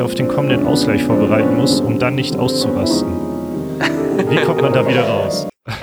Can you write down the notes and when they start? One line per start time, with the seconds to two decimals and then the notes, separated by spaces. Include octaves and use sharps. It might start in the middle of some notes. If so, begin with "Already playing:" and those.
Already playing: A#2 F3 G#3 C4
0.19 C4 D4
0.34 C4
0.49 E2 C#3 F3 G#3 C#4
0.58 D4
0.65 B3 C#4
1.09 A2 F3 G#3 C4 D4
1.24 C4 D4
1.39 B3 C#4
1.54 C4
1.70 F#2 D3 G3
2.30 F2 D3 G3
2.45 C4
2.61 B3 C#4
2.83 E4
2.90 E2 C3 F3 G#3 C#4 D#4
3.51 F2 C3 D#3 G3
3.81 D4 E4
3.96 G4 A4
4.11 B2 G3 G4 A4
4.27 G#4 A#4
4.41 F#4 G#4
4.56 G#4 A#4
4.66 C#5
4.71 C3 D#3 G#3 A#4 C5
4.86 B4 C#5
4.97 F5
5.02 D5 E5
5.17 C#5 D#5
5.32 D3 F#3 A3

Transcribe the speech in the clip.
auf den kommenden Ausgleich vorbereiten muss, um dann nicht auszurasten. Wie kommt man da wieder raus?